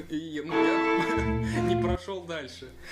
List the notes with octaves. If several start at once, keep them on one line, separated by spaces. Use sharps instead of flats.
E4 A4 C#6
D2 A#2 A3
F4